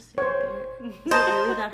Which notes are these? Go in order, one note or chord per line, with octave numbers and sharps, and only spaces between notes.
C5 C#5
C5 D#5 A5 A#5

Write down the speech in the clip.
stealing beer? Is it really that